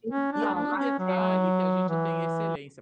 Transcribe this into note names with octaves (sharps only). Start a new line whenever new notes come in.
C#4
D4
D4
C#4
F#3
E3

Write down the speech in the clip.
Então, e é então, no detalhe que a gente tem excelência.